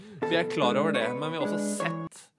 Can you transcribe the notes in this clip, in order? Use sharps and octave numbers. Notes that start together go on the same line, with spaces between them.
B2 A4
G#3 D4
C#5
B2 B4
G#3 D4
E3 C#5